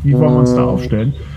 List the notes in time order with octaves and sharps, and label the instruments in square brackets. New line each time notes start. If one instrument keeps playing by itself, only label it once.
[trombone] B2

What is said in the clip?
Wie wollen wir uns da aufstellen?